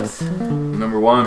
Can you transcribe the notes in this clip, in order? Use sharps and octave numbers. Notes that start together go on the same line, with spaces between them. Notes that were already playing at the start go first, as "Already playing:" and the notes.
E3
F#3
A#3
D3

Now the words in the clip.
picks? Number one.